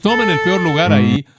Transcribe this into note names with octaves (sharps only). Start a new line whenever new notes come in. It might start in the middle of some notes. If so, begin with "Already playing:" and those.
A4
G#2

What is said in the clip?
tomen el peor lugar ahí